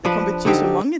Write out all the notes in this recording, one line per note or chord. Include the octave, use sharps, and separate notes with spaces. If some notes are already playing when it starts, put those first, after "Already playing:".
F3 D4 B4
D3 C4 D#4 G4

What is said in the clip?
det kan bety så mange